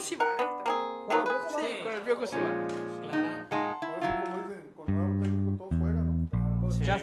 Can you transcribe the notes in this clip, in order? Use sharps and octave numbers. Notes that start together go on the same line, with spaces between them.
A#4 F#5
B3 D4
A#3 C4 G#4
D#3 F3 F#3 B3
G#4 B4
A#2 F3 G#3 C#4 D#4
D#4
A#2 G#3 D#4 F#5 A5 C6
E4
F#3 E4 F4
G2
E2
A#1